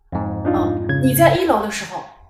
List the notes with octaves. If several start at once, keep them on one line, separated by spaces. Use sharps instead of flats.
F2 G#2
D4 D#4 F4
C#3 G#6